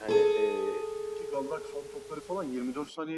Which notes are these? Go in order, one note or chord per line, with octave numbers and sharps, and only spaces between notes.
G#4 A4